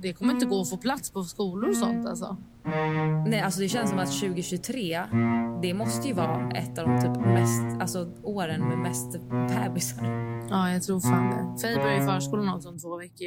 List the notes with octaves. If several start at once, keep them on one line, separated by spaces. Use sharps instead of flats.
B3
A#3
D#3
C#3
A#2
A#2
B2
B2
A#2
B2
B2
A#2
B2
C#3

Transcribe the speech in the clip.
Det kommer inte gå att få plats på skolor och sånt alltså. Nej, alltså det känns som att 2023 det måste ju vara ett av de typ mest, alltså åren med mest bebisar. Ja, jag tror fan det. Faye börjar i förskolan också om två veckor.